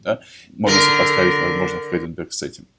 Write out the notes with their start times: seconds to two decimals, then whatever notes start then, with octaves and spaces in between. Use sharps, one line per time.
0.67 D3 A#4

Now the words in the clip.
Да? Можно сопоставить, возможно, Фрейденберг с этим.